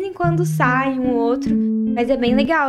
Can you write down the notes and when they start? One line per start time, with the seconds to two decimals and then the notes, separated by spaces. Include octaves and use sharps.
0.24 D#3
0.64 C4
1.04 C#4
1.46 A3
1.87 C4
2.27 A3